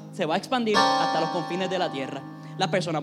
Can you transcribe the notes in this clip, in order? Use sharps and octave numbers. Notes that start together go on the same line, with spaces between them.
C#4 A#4 C5 D5 G5 A5